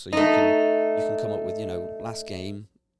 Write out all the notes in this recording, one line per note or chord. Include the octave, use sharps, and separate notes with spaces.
A3 D#4